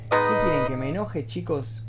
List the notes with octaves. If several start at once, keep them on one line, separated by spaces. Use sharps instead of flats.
G#3 B3 D#4 B4 D#5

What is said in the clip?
¿Qué quieren que me enoje, chicos?